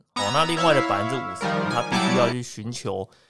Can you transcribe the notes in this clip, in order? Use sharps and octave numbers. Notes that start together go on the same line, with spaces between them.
B3 A#5 E6 G#6 A#6
E4 C#5 E5 F5
D#3 F3 G3 A#4
G#5
F#3 G3 E4 A5 D6 C#7